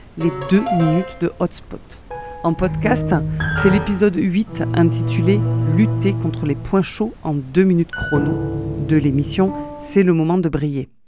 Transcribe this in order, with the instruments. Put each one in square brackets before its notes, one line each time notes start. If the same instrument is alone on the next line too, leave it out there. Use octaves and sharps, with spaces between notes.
[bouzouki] F#3
C#5
A3
F5
C4
[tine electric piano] B4 G#5
[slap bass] G#1 E2 G2
[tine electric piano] D#4 A#4 D#5
[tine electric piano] F2 [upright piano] G6 G#6
[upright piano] D#1 F6
[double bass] A#2 E3
[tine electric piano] F#6
C#2 G#2 D3 E3
D4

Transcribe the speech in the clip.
les deux minutes de hotspot. En podcast, c'est l'épisode 8 intitulé Lutter contre les points chauds en deux minutes chrono de l'émission C'est le moment de briller.